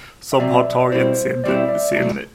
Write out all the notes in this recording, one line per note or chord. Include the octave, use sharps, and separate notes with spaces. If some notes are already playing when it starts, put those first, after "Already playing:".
E5
C3 F#3 C4 D5
B2 G3 C4 E4 C5
B2 G3 C4 E4 D5
E5
D5
B2 F#3 A3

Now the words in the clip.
som har tagit sin, sin